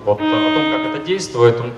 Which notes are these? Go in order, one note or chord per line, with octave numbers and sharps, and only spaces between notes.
D#4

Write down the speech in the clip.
Вот, о том, как это действует,